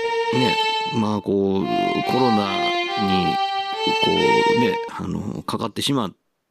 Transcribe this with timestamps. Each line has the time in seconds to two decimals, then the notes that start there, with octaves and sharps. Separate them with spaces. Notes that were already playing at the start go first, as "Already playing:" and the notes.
Already playing: A#4
0.33 A4
1.62 F4
2.04 G4
2.47 F4
2.90 G4
3.76 A4
4.19 A#4